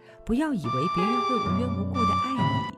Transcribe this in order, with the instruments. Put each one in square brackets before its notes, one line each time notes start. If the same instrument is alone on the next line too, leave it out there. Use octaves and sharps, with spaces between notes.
[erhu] D6
[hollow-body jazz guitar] G4 G#4
F#2 B2
[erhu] D6
[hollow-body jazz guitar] D#2 A2 C3 [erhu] B5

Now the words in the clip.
不要以为别人会无缘无故的爱你